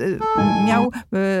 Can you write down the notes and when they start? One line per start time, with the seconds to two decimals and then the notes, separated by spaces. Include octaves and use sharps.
0.20 A4
0.38 A2 D#3 G#5
0.71 G#3 B5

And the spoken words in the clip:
miał